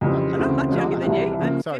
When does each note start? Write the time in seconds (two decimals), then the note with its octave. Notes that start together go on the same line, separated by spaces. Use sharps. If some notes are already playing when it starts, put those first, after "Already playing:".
0.01 F2 C#3 E3 G3 C4
0.36 D2 C#3 E3 A3 C4
0.69 C3 F3 G#3
1.03 C2 C3 E3 G3
1.38 C#3 F3 A#3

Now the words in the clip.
Uh, if, I'm not much younger than you. I'm sorry.